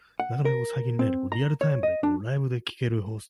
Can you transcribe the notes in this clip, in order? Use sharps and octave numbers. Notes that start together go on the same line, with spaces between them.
F#5
A#4
C4
A#5
C#5
D#5
D4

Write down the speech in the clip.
なかなか最近ね、こうリアルタイムでこうライブで聞ける、